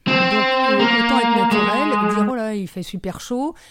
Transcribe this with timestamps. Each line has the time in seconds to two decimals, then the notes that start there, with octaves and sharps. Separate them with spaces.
0.08 C4
0.79 A#3
1.51 G#3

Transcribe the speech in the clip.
Donc autant être naturel, dire oh là il fait super chaud